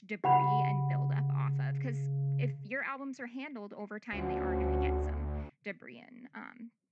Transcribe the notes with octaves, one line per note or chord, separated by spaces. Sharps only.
C#3 G4 F#5 B5
D2 F3 C#4 F#4